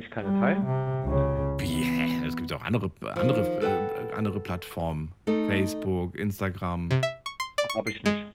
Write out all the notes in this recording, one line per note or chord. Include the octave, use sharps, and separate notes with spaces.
G3
C3
C#2 C#3
E3 B3
D#3 F3
A4 B4 F#5 G5
A3 D#4 A4
C3
E5
C#6
C6
D5
C#6
C7
G#3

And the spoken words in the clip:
ich keine teilen. Wie? Hä? Es gibt auch andere, andere, äh, andere Plattformen. Facebook, Instagram. Habe ich nicht.